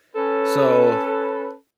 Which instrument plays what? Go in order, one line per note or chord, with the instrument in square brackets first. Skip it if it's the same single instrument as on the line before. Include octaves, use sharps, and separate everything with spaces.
[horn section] C#4 A4 B4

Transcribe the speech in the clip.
So